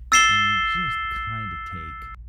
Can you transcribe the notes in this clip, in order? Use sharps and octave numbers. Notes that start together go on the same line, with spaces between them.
E6 A6 C7 E7 G7